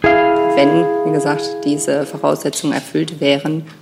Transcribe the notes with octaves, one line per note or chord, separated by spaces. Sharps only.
E4 G#4 F5